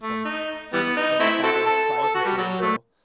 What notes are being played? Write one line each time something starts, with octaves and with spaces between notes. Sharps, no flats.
A3
D#4
E3 G3 B3
D#4
A3 C4 E4
C4 F#4 A4
A4
A4
F#4
G3
F#3
A3